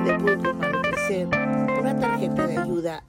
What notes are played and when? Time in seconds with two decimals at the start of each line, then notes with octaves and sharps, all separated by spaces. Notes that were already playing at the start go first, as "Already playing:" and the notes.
Already playing: F3 A3 C4
0.09 D#5
0.27 D5
0.45 C5
0.63 D5
0.73 C5
0.84 D5
0.93 C5
0.97 D5
1.32 D3 A3 C4 D5
1.68 C5
2.03 A#4
2.39 D#4
2.57 F4